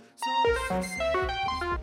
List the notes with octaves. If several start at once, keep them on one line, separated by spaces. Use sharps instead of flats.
A#5
A#4
C5
F#3
C7
E5
F#4
G5
C6
F4